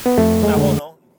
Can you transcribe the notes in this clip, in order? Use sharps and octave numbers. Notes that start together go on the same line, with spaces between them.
B3
F2 A3
G#3
D3